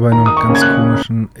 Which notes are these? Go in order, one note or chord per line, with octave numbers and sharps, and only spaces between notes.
D#2 A#5
D#6
C#6
C#3 A#3 C#4
G#6
F#6